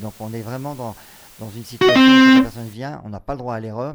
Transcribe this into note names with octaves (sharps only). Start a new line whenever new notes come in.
F#4
D#5
C4